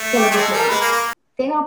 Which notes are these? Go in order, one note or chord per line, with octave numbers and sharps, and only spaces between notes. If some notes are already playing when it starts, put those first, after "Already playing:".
Already playing: A3
G4
A3 G#4
G#3
A4
G3 A#4
G#3 B4
A#3
A#3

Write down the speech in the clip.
tenlo por segura, tenlo